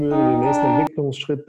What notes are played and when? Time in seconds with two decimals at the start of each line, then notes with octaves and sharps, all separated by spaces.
0.11 D#4 G5
0.43 D4 A#5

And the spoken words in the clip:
würde, den nächsten Entwicklungsschritt